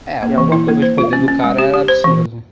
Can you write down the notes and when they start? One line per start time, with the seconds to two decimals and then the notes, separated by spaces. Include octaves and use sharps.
0.23 A#3
0.38 E3
0.52 E4
0.68 A#3
0.82 C5
0.98 F4
1.13 C#4
1.28 C#4
1.44 G#3
1.59 G4
1.74 G4
1.88 C5
2.04 E3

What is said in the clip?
É, Tem o alguma nível coisa de poder do cara era absurdo.